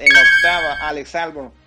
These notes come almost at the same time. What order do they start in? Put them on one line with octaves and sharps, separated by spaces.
C#7 G#6 G6